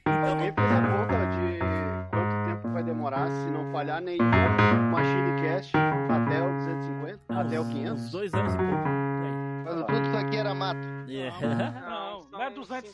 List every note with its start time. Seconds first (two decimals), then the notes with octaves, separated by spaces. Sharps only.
0.06 D#3
0.57 G#2
0.70 A#2
0.84 G#2
1.09 F#2
1.61 F#2
2.13 G#2
2.64 A#2
3.16 C#3
4.20 A#2
4.32 F#2
4.45 G#2
4.58 G#2
4.71 A#2
4.97 C#3
5.74 D#3
5.92 C#3
6.09 A#2
6.27 C#3
7.29 A#2
8.33 G#2
8.46 F#2
8.59 F#3
8.72 D#3
8.85 C#3
9.89 C#3
11.44 A#2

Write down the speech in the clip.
Então, Alguém fez a conta de quanto tempo vai demorar se não falhar nenhum Machine Cast até o 250? ah, até uns, o 500? uns dois anos e pouco, por aí. Mas Ah, tudo isso aqui era mato. É. Não, são não é 250?